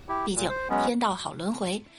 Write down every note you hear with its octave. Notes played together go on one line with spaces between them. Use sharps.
E4 G4
A#2
C5
F#3 G#3 B3 C#4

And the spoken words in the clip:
毕竟天道好轮回，